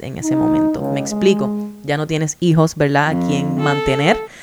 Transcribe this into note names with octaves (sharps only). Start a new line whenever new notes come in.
D#4
C#2
G#3
F2
A4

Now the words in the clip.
en ese momento. Me explico. Ya no tienes hijos, ¿verdad? A quien mantener.